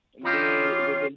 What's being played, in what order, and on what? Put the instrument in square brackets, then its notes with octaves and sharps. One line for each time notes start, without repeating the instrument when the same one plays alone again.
[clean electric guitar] E3 D#4 G4 [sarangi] C#4 [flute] F4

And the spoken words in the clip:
de, del